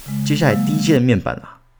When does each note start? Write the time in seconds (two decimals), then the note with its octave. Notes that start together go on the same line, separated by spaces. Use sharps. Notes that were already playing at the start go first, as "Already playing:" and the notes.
0.06 C#3 G#3
0.50 F#3 G#3 A#3 F5 E6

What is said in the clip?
接下来低阶的面板啊，